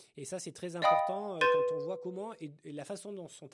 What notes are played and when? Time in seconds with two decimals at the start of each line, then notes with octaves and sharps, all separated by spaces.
0.82 D5 D#5 F5 G5 B5 D#6
1.41 B4 C6 G6 A6 D#7 E7